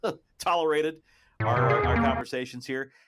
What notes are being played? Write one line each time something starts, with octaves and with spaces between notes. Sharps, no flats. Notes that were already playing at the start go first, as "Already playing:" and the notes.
A2
C3
G#4
E2
A#3